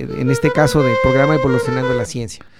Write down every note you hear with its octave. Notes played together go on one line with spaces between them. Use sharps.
A4
A#4
B4
C5
B4
C5
A#4
A4
B4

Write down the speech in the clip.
en este caso, del programa Evolucionando la Ciencia.